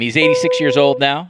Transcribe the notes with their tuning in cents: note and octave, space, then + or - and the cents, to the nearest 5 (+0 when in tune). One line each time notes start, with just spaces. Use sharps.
B4 +30